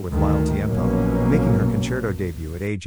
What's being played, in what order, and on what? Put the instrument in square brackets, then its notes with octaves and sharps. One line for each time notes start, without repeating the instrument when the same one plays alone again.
[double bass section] D2 D#3
A#1 B2 F#3 A#3 C#4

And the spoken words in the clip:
with Lyl Tiempo, making her concerto debut at age